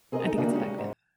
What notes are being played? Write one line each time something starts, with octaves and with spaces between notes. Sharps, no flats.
C4 G#4 A#4 C5 D#5
D#4 A4
D#2 C#3 A#3 D4 F#4
G3 G#3 C#4
G#2